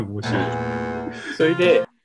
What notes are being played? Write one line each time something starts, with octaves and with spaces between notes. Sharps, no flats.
E2 A#2 A3
C#3 F4
F3 A#3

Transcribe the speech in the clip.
面白い。それで、